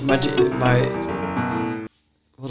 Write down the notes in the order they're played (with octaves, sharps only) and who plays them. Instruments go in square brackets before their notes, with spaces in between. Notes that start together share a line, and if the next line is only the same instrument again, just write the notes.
[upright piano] F#3 [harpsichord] G4
[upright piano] D3
[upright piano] C3 [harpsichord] F#4
[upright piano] C2
[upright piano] C2 [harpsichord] E4
[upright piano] G3
E2
F#1
F#1
B2
A2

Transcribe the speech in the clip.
maar, maar wat